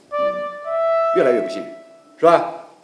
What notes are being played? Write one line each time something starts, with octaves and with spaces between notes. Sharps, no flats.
D5
E5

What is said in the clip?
嗯越来越不信任，是吧？